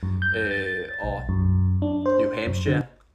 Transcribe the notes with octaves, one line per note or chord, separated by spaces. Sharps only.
F#2
G6
A6
B1
F#2
D4
C5
F#2
D3